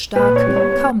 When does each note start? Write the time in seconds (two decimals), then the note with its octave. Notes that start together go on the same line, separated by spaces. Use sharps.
0.16 A#2 B4
0.36 C#5
0.46 G3 B3
0.56 C#5